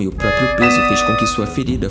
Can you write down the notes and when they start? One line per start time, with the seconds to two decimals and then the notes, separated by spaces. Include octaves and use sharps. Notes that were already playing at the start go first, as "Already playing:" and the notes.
0.20 G#4 D5
0.61 B3 D#6 B6 E7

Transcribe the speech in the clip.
e o próprio peso fez com que sua ferida